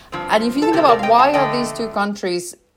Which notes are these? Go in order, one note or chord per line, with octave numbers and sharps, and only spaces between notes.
G2 F3 C4
A4
C3 G3 C4 G4 A#4
A#4 D5
F5
D#5 G5
F5 A5
D3 F3 A3 D#5 G5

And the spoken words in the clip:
And if you think about why are these two countries